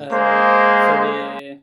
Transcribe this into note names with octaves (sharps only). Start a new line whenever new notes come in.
G#3 A#3 C5